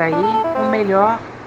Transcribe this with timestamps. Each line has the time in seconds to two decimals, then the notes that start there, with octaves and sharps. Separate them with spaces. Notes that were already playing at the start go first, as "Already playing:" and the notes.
0.12 D4
0.23 A4
0.34 A4
0.44 E4
0.55 C4